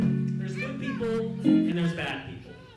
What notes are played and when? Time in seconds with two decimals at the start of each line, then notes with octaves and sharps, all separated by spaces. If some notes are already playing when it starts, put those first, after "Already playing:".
Already playing: C#3 F#3 A3
1.44 F3 A3 C4 D#4